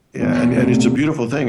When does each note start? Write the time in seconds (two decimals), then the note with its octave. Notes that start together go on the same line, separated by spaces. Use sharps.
0.20 E2
0.55 C3 A3